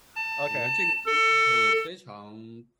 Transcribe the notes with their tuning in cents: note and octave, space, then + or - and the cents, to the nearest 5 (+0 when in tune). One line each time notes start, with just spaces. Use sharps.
A5 +25
A4 +25